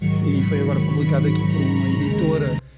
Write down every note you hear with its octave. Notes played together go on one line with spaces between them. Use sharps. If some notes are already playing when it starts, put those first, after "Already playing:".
Already playing: G#2 D#3 F#3 C#6
B5
B5
A#5
D#2 C#3 G#3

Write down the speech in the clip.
e foi agora publicado aqui por uma editora